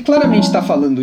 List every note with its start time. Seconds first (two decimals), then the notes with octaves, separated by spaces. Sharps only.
0.17 C#4
0.24 F3
0.31 C4
0.38 G3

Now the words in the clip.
claramente tá falando